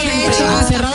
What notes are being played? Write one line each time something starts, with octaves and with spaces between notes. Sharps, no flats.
C5
G#4
D#4
B3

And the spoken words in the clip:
de hecho, hasta Cerrada